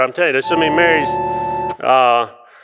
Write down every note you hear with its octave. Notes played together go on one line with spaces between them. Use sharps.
D2 A#2 F#3 A5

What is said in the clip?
I'm telling you, there's so many Marys. Uh,